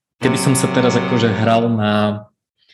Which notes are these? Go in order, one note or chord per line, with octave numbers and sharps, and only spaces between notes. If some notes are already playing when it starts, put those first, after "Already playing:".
C3 F#3